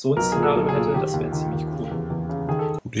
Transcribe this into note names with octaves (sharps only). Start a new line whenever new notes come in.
B1 A#4
A#2 G#4
A4
B1
G#4
A#2
D#3 G4
D#2
D#3
D#2
C#3
E2
E2
C#3
D#3 G#4
A4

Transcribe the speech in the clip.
so ein Szenario hätte, das wäre ziemlich cool. Coole